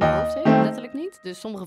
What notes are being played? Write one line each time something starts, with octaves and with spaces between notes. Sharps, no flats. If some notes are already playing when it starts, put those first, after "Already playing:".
D#2 D#5
D#3 A3 C4